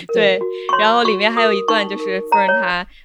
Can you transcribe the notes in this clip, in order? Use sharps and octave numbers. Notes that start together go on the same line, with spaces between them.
A#4
F#4
C#6
C#5 C6
F#4 C#6
A#4 D#6
D#4 C#6
A#4
C#5 A#5
C#5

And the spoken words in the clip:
对，然后里面还有一段就是 Fern 他